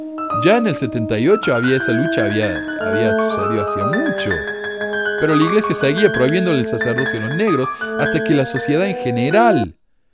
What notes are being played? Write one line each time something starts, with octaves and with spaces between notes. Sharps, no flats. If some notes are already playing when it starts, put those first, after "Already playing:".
Already playing: D#4
E6
D4 D#6
D#4
E6
F6
F6
F#6
G6
E4 G6
G#6
G6
G#6
D#4 G#6
A6
G#6
F#6
A3 F6
F#6
G6
C#6
G#3 D6
D#6
E6
E6
D#6
G3 D#6
A6
G#6
G#6
G#3 A6
G#6
G#6
G#3 G#6
G6
F#6
G#6
G#3 D#6
C#6
D6
C#6
A3 F#6
G6
G#6
A6
A6
G#6
G#6
D#6
D6
A3 F#6
G6
G#6
A#3
A6
B3
F4 F#6